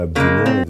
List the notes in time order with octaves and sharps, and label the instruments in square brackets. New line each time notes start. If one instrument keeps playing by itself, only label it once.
[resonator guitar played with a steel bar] C#3 G#3 A#3
C4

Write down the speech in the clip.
обвиняет